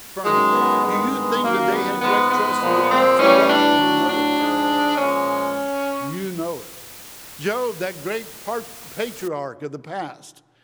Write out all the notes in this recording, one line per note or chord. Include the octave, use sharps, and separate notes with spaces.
F#2 D#3 G#3
B3
G2 D#3 G#3
B3
F#2 D#3 F#3 A#3
B3
G#2 F3 G#3 B3
B3
A#2 F3 G#3
C4
A2 E3 G3 C#4
D4
A2 F#3
D4
G#2 F3 G#3
A#2 F3 G#3 C#4